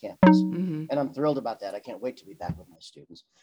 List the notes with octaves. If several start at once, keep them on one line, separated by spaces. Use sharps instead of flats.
F#3 D#4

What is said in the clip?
campus. hmm And I'm thrilled about that. I can't wait to be back with my students.